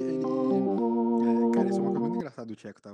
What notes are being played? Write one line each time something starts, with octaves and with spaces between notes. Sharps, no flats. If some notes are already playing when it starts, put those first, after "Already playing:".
Already playing: C3
C4
G3
G2
A#2 A#3
G3
A#3